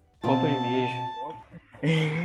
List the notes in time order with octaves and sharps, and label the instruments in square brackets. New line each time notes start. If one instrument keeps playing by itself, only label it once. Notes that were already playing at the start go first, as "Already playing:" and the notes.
[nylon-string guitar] B2 C4 F4 [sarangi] A5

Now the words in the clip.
Copo de mijo.